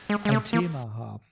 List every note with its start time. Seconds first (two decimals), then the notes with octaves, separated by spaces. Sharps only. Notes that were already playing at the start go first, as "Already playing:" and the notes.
0.10 G#3
0.25 G#3
0.32 A3
0.53 A#3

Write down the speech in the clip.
ein Thema haben.